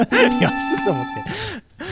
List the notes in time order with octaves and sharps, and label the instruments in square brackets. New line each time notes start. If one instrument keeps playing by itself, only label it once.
[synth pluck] B3 [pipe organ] C#4 G5 E6 [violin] A5